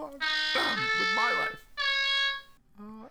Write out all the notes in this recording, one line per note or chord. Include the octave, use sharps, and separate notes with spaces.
D#4
A4
C#5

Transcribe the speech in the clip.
on with my life, uh,